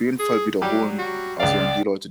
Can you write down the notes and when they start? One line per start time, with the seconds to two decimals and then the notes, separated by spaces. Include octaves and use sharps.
0.19 G#4
0.62 F#3 G3 G4
0.99 F#4
1.40 C#2 D5 F5